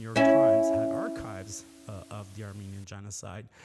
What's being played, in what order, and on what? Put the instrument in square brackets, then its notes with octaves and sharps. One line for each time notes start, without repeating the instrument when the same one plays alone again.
[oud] C#4 E4